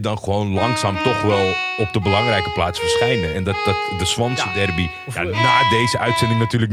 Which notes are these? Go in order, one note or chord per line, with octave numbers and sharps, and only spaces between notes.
D#4
D#4
F#4
G#4
A#4
G#4
F#4
E4
E4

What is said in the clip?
dan gewoon langzaam toch wel op de belangrijke plaats verschijnen. En dat, dat de Zwanse Ja. derby, ja, we- na deze uitzending natuurlijk